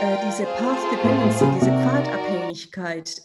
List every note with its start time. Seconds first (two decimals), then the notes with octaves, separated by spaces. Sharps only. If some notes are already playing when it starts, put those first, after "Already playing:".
Already playing: F4 A#4 D5 G5
0.45 A3 C4 F4 G#4 C5
1.03 A2
1.23 A2
1.41 C#3
1.61 C3 D#4 F#4 A#4 D5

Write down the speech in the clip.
äh, diese Path Dependency, diese Pfadabhängigkeit